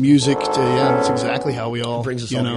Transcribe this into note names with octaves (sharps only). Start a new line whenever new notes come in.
G#1 D3 A4
B3 C#4